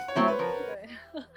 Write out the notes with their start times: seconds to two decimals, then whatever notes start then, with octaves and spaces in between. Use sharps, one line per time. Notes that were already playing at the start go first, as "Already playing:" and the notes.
Already playing: F#5
0.08 C#5
0.16 F#3 A3 C4 E4 C5
0.28 B4
0.39 F3 A#4